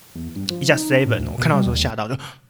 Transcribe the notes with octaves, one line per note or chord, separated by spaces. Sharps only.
E2
G2
F3
D#4
D4
A2
D2
B2
G3
D#2